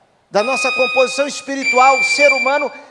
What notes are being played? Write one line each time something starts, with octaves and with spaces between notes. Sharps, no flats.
D#6
D7